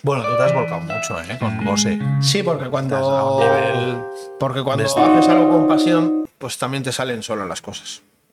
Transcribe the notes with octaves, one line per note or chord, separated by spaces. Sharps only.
D5
E3
E5
A2
G#3
C#3
G4 A#4 C5 D#5 F5 G5
C4 D#4 F4 F#4 C#5 D5